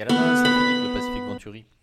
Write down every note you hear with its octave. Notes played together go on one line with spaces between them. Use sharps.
B3
B5